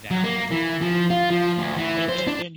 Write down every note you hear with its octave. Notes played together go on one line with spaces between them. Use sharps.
F#3
A#3
E3
F3
F4
F3
D2
E3
C5
D4